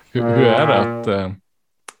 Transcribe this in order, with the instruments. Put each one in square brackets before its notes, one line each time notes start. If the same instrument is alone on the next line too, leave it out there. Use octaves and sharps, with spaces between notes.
[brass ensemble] A#2